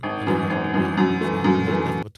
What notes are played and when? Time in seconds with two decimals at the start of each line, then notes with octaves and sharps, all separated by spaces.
0.03 G#1
0.27 F#2 E3
0.50 G#1
0.74 F#2 E3
0.97 F#2
1.21 E3 A3
1.44 F#2
1.68 E3 A3